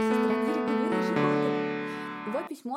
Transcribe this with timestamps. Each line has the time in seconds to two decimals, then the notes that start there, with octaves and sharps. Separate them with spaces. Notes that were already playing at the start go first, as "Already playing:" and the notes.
Already playing: A3
0.11 B3
0.30 A3
0.48 B3
0.68 A3
0.92 F#3
1.16 D3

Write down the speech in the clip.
со стороны регулирующих органов. Его письмо